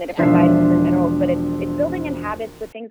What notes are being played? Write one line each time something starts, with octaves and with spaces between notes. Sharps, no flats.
E1 F3 D4 F4 E5 C6